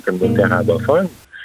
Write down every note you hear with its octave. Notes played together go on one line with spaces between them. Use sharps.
G2 B2 G#3 A#3 B3 D#4